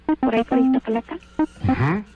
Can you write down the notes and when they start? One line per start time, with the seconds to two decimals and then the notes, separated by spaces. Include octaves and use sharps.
0.09 D#4
0.23 C4
0.37 A#3
0.52 C4
1.39 D#4
1.69 C4